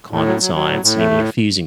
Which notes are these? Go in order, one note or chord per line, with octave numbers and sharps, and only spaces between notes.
A2
F#3
F#3
F#3
A2
A2
A3
A2